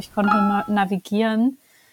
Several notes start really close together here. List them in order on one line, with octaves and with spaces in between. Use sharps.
F6 G#5 E6